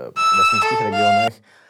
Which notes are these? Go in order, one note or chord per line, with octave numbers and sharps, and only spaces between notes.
E6
A4
F5